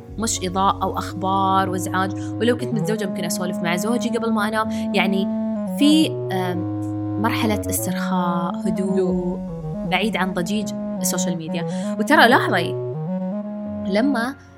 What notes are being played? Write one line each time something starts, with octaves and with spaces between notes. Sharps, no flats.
F#2
G#2
B2
D#3
E3
G#3
A3
G#3
F#3
G#3
F#3
B2
G#2
F#2
F#2
A2
F#3
A3
A3
G#3
G#3
F#3
E3
D#3
G#3
E3
G#3
F#3
F#3
G#3
A3
G#3
F#3
F#3
E3
F#3
G#3
G#3
A3
G#3
B2
D#3
F#3
F#3
G#3
G#3